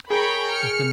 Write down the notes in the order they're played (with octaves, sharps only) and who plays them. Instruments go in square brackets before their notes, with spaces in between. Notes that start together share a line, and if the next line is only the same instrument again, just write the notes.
[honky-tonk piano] G#4 [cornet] A#4 [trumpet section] C#5 G5 [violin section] A#5 B5 C#6
[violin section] F6 C#7